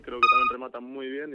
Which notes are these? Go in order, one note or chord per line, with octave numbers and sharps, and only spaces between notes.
D#6